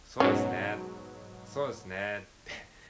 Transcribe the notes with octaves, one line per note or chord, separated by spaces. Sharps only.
G#2 B2 F#3 C#4